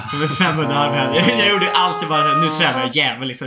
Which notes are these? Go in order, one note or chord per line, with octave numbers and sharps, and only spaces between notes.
D#6
A#2
G#4
D#5
D#3
C4